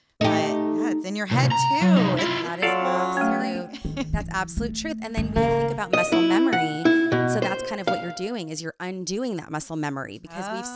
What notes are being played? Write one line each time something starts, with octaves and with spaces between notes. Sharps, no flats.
A3 D#4 G4
A2 C3
A#5
F#3
C2 D#4
E4 F4
F#3 F4 A4 D5 F5
A3 C#4 G5
D#3
E3
A3
G#3
C#3 A#3
D#5
E4
F#5
E4
B2
C5
F5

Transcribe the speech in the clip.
But yeah, it's in your head too. It's That it's is a whole very- absolute. That's absolute truth. And then when you think about muscle memory, so that's kind of what you're doing is you're undoing that muscle memory because we've